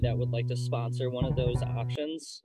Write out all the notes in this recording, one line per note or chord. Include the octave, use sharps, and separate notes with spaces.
B2
D#3
D3
C#3
C3
B2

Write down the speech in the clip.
that would like to sponsor one of those options,